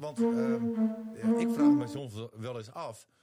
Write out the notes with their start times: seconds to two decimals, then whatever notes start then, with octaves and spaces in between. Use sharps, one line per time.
0.18 A#3
0.46 A#3
0.74 A3
1.22 A3
1.30 A#3
1.58 D4